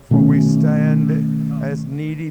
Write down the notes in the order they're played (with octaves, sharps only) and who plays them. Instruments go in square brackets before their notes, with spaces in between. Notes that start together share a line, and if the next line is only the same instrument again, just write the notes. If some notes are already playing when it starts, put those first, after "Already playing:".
[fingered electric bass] B2 D#3 A3 C#4